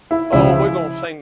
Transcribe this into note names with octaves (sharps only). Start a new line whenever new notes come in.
E4
C#2 C#3 F3 E4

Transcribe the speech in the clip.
Oh, we're going to sing